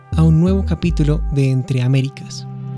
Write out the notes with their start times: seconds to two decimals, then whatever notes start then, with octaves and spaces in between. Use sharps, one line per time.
0.12 D#2
0.48 D#2
0.89 G#1